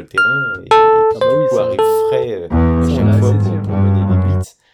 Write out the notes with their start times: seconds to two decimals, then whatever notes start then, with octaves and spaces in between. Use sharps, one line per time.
0.18 F6
0.71 A4
1.21 C5
1.79 A4
2.51 E2
2.94 G#2
3.38 G2
3.69 G2
4.10 F#2